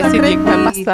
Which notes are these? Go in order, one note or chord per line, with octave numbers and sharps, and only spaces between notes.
F#2 D#4
D#4 F#4